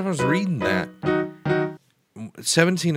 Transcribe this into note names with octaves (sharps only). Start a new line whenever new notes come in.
F#3 D#4 B4
F#3 D#4 B4
D#3 F#3 D#4 F#4
D#3 F#3 D#4 F#4